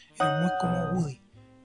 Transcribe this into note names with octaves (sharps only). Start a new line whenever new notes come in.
D#4 C#5 F#5 D#6 G6
B1